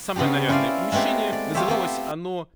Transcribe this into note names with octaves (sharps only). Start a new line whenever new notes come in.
C#3 B3 C4 D4 G4
C#4 E4 C5 D5 F5
G#3 A3 B3 C4 G4
D5
F4 G4 A4 C5 C#5 E5
B3 C4 G4